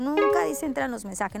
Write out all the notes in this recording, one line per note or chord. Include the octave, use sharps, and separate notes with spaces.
G#4 C#5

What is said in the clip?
nunca dice entran los mensajes.